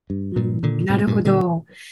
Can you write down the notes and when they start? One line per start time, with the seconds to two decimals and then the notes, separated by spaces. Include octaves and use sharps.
0.10 G2
0.36 G2 A#2
0.63 A#2 D3
0.90 A2 C3
1.07 G2 A#2
1.25 A#2 D3